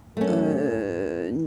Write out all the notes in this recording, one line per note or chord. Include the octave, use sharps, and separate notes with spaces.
F#3 A3 C#4 A#4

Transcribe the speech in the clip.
euh,